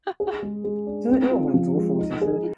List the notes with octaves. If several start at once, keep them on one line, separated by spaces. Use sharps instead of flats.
G#4
G#3
G#3
D4
C4
F4
F3
G#3
D#4
G#4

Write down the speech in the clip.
就是因为我们族服其实